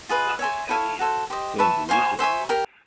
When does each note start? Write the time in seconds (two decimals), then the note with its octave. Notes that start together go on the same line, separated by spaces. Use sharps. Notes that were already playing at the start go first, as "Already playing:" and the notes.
0.09 F4 G#4 B4 D#5
0.39 C#5 E5 G#5 C6
0.69 E4 A4 C#5 F5
0.99 F#4 A4 C5
1.30 G4 C5 D#5
1.59 B4 E5 A5 C#6
1.89 C5 F5 G#5 C#6
2.19 C5 E5 G#5 C#6
2.49 G4 A#4